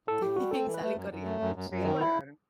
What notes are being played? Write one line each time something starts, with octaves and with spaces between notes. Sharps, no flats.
A2 A4
A2 G4
G3 F#4
C4 A4
E3
B4
A3
F#2
F#2
A3
F#2
F#2
F#2
D#3
E4